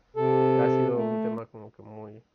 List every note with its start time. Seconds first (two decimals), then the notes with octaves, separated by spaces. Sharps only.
0.16 C3 A4
0.96 A3